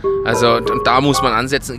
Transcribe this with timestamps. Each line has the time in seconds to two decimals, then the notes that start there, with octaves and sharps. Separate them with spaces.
0.04 G4
0.34 A#4 B4 C#5 A5 B5
0.66 G#4 C#6
1.13 C5 G5 C#6 D6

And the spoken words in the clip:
Also und da muss man ansetzen.